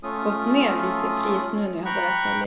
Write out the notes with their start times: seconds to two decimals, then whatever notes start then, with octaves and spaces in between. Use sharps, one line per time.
0.03 A3 C#4 F4 D#6
1.85 G5 A#5 B5 C#6 F#6